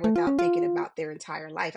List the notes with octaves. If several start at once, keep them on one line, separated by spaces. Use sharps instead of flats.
A3
F4
C#4
F4